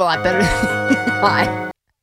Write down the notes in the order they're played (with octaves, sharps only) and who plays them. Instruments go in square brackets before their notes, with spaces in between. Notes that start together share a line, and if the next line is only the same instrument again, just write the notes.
[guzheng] G#2 [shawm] F#5
[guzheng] A#3
G#2
G#2
F#3
G#2
G#2
F#3